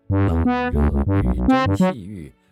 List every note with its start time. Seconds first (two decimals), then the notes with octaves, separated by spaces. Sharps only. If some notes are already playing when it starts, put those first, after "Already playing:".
0.10 G2
0.28 E2
0.45 B3
0.73 D2
0.92 C#2
1.07 G2
1.22 B1
1.35 B1
1.48 C4
1.66 G2
1.80 F#3